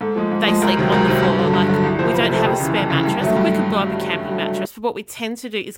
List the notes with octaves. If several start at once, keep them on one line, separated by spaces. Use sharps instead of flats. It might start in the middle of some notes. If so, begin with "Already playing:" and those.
G#2 A4
F3 G#3
G#2
F3 G#3
C#2 A#4
C3 D#3 F#3
C#2 A#4
C3 D#3 F#3
G2
D3 F#3
G2
D3 F#3
C2
C3 F3 C5
C2 B4
A#4
C3 F3 A4
G#4
F2 G4
C#3 E3
F2
C#3 E3
G2
D#3 F#3 A3
G2